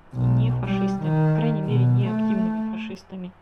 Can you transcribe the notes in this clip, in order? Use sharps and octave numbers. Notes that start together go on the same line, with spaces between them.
B1
G3
D#3
B2
A3